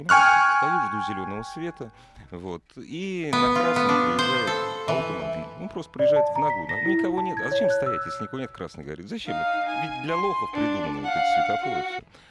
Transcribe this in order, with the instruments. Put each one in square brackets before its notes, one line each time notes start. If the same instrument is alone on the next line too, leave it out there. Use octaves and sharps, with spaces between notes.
[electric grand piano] G5 G#5 C#6 F6 F#6
[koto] B3
F4
B3
D4
C5
A4
E3
[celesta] D5
A5
A#5
B6
A#6
E4
A5
G#6
C#5
F#6
E6
[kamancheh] D#4 F5
G#5
C6
D4
F5 F#5
F#4